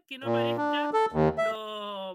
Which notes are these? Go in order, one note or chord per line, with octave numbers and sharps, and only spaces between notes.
A#2
D4
A4
D#2
E5